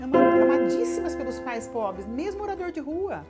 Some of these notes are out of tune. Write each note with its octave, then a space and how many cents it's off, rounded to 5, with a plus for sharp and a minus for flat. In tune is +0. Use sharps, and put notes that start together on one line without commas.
C4 +0 F4 -35 C5 -15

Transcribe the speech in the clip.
amadíssimas pelos pais pobres, mesmo morador de rua.